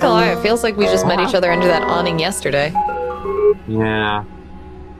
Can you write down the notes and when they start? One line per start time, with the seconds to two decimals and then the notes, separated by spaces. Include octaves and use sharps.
0.01 F3
0.19 A#3
0.82 F#2
1.46 G3 G#3 B3 B5
2.75 G#5
2.89 B4
3.10 D6
3.25 G4
3.37 G#4